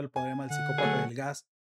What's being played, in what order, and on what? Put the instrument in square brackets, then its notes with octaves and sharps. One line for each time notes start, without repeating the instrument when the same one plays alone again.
[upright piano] G#5
[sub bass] D3 [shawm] F#5
[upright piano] F#3 A3 [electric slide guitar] G#4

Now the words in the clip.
el problema del psicópata del gas,